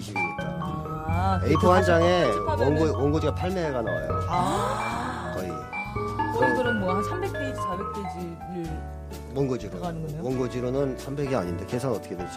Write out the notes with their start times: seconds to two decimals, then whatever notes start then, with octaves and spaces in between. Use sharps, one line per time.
0.16 G#5
0.38 F3 C#5
0.62 C#6
0.74 D#3
0.85 A#4
1.08 F#2 G#5
1.32 C#5
1.55 C#6
1.79 D#5
2.01 C#6
2.24 G#4
2.48 F#2 A#5
2.71 D#5
2.94 C#6
3.18 A#4
3.40 F#5
3.64 D#4
3.87 A#2 D#5
4.09 F#2 A#4
4.33 C3 F#5
4.57 A#2 A#4
4.80 G#5
5.03 D#4
5.25 D#5
5.50 A#4
5.73 G#5
5.96 G#2 G#4
6.19 D#4
6.42 D#4
6.65 G#2 C5
6.88 G#4
7.11 D#4
7.34 D#5
7.58 C6
7.81 A#4
8.05 F#5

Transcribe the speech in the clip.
220이니까. 아, A4 그렇게 한 장에 원고, 원고지가 8매가 나와요. 아, 거의. 거의 그럼- 그럼 뭐 한 300페이지, 400페이지를 원고지로. 원고지로는 300이 아닌데, 계산 어떻게 되지?